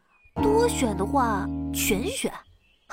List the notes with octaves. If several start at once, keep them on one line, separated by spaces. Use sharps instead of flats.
D#2 C#4 D#4 A5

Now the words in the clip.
多选的话全选。